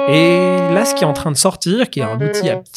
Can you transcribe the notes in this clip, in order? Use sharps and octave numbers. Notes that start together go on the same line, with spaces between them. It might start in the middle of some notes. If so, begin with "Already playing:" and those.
Already playing: C#4
A3
G#3
G#3
F#3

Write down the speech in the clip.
Et là, ce qui est en train de sortir, qui est un outil ab-